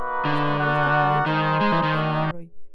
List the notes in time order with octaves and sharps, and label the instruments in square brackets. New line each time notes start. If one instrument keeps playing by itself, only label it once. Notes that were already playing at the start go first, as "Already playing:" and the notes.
Already playing: [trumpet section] A#3 D#4 F#4 B4
[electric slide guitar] D3
[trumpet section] F#4 A#4 D5 F#5
[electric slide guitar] D#3 [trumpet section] D#4 G#4 C5
[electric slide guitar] G#3
E3
D#3
[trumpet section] D4 F#4 A#4 D#5 G5